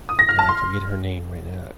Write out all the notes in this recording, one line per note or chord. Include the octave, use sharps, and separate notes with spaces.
D#6
A#6
F6
A5
C6